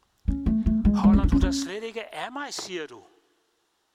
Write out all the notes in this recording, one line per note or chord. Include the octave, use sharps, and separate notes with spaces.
C#4
A3
A3
G#3
G#3
C#4
D4
C#4
C#4